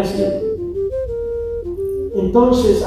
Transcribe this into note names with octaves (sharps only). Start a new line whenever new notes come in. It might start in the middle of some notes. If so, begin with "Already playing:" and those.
D5
A4
F4
G4
C5
A#4
F4
G4
A#4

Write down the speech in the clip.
haciendo. Entonces,